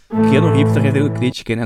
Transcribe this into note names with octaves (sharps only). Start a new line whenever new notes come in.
A2 E3 A3